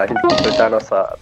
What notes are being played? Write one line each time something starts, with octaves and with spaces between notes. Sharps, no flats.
F#5
F4
D#5